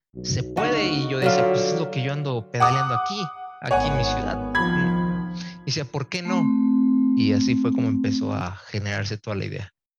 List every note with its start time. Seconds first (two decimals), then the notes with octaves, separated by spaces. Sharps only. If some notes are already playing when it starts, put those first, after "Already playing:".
0.15 B1
0.57 D2 C#3 D#4 F#4
1.22 D3 F#3 G3 F4
2.60 F#5 D6 D#6
3.71 G#1 D#3 B3 C#5 F#5 G#5
4.55 C2 D#3 F3 B5 G#6
6.25 A3 C4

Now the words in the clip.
se puede. Y yo decía, pues es lo que yo ando pedaleando aquí, aquí en mi ciudad. Mm. Y decía, ¿por qué no? Y así fue como empezó a generarse toda la idea.